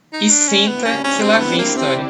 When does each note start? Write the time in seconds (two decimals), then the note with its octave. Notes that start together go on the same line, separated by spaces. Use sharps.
0.13 D#4
0.30 D4
0.48 C#4
0.67 B3
0.85 C#4
1.04 C#4
1.21 C4
1.40 B3
1.58 A#3
1.76 C4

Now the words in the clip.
e sinta que lá vem história.